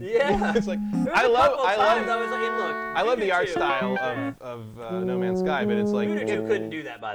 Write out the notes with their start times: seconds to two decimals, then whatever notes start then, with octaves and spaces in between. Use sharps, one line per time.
0.23 G#3
0.93 F3 B3 C#4
1.81 A3 F#4
3.56 F4
3.70 C#5
3.81 G3
3.96 G5
4.16 C#4
4.90 F#3
5.60 G#3
6.20 A2